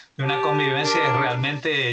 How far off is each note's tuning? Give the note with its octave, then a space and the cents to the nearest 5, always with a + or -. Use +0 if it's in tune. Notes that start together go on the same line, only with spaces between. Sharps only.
G4 +0 A5 -20
D4 +0 A#4 +0